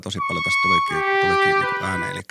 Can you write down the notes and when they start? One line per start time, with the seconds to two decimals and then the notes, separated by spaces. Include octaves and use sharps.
0.20 C#6
0.91 G4
1.63 B4